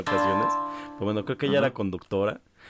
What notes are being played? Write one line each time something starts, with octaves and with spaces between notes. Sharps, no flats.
D4 E4 F4 C5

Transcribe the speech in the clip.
ocasiones. Pero bueno, creo que ella era conductora.